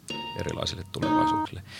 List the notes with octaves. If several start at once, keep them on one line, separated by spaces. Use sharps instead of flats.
A#5
D#4